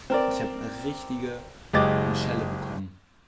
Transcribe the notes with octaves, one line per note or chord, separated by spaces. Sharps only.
C4 A#4 D5
F#1 G#3 G4 D#5 D6 A6